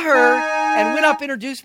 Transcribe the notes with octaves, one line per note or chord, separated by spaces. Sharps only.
D#4 G#5